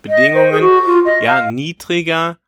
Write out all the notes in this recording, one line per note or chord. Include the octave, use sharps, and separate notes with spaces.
D#5
C5
G#4
F#4
F4
D#5
F5